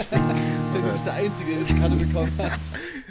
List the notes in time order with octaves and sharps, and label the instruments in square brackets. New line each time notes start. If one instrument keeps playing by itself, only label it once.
[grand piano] A#2 D3 D#3
[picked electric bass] D#2